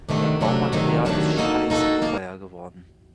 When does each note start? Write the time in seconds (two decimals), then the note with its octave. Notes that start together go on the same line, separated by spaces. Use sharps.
0.09 C3 D#3 F#3 A3 D4
0.41 C3 D#3 F#3 A3 D4
0.72 C3 D#3 F#3 A3 D4
1.05 C3 D#3 F#3 A3 D4
1.38 A#3 D#4 F#4 A4
1.70 A#3 D#4 F#4 A4
2.02 A#3 D#4